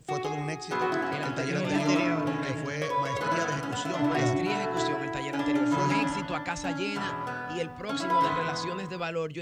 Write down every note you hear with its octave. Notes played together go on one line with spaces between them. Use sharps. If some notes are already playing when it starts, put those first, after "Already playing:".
F#4
G#4
G#2 F#3 B3 G#4
F#4
E4
C#4
B3
C#4
D4
E4
D4
C#4
E2 B2 A3 E4
C#4
C#5
B4
C#5
C#5
A2 E3 G#3 B3 B4
E4
B3
C#4
C#4
B3
E4
D4
E4
F#4
B2 F#3 A3
E4
C#4
D4
C#4
E2 C#3 E3 B3
C#4
D4
C#4
E2 B2 G#3
B3
C#4
E4
B4
G#2 E3 G#3 B3